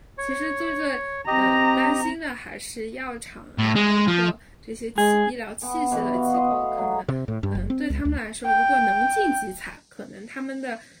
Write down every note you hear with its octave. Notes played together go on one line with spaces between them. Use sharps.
C#5
C4 G4 D#5 A#5
A2
G#3
F3
G#3 G#4
B3 G#5
B2 E3 G4
F#4 D#5 F5
D#5 C6
A3 F5
F#3
C3
A2
G2
F#1
C4
C#2
D2
G5